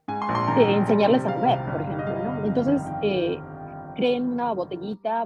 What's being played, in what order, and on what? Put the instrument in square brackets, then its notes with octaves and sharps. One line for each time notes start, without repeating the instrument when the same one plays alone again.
[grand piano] G#2 G#5
C6
A#1
C6
D#3 A#5
D#3
G3
C3
G3 F5
C2
G1
G3
D#5
G3 F5
G1
F2
D#3
G5